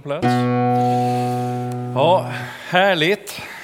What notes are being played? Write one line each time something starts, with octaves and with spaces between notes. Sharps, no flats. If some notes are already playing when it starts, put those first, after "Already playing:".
B2 F#4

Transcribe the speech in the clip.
plats. Ja, härligt,